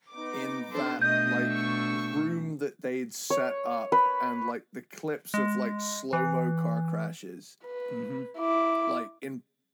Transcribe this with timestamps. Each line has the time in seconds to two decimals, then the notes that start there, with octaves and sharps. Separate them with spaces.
0.12 B3 D#4 D6
0.72 D4 A4 C5
1.01 B2 A3 D4 D#5 D#6 G6
1.48 C#6 E6
3.30 C#5
3.92 B4
5.34 G#3
6.13 E3
7.65 B4
8.39 E4 D6